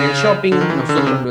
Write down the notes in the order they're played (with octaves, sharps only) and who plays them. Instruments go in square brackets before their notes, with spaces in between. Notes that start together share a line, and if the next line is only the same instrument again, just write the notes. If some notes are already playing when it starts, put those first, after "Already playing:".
Already playing: [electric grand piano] C#3
D3
D#3
E3
D#3
D3
C#3
C3